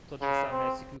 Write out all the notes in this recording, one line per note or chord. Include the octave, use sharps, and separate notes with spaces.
C#3
C4